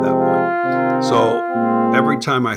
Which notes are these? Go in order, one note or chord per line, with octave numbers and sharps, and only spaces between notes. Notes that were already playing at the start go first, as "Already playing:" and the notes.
Already playing: F2 C3 G#3 C4
F4
C3 D#3 C4 D#4
F4
A#2 G#3 C4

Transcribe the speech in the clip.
that point. So every time I